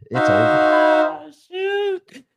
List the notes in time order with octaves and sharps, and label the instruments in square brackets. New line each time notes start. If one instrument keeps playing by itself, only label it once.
[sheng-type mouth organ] D#4 F#4 C5 E5 F5